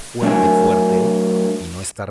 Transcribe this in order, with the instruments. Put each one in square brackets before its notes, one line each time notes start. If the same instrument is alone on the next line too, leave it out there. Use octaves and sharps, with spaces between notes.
[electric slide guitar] F#3 A3 D4 A#4 G#5